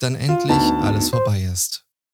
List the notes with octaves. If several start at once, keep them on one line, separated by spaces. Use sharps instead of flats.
F4
D2 B3 D#4 A5
C5